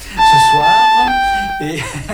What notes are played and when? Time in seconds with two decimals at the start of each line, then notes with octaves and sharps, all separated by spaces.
0.19 A5
0.64 A5
1.11 G5